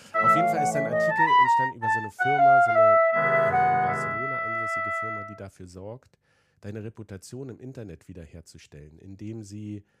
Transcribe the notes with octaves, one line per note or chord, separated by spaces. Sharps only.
A2 E3 A3 E5
F5
F#5
E5
D#5
A5
A#5
B5
A#5
A5
F#5
F5
F5
E5
C#2 C3 D#3 G#3 B3 E5
F#5
E5